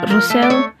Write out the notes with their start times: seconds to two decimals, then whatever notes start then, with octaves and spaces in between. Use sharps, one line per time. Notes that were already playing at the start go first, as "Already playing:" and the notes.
Already playing: F3
0.10 A#4
0.30 A3
0.42 D5
0.50 C#5